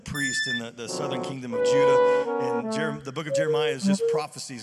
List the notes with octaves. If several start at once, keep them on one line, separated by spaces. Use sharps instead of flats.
A6
B2 D3 F3 F#3 C4
D#2 C#4 B4
B3 C#4 A#4
A3
C#5
A#4
G3
A#4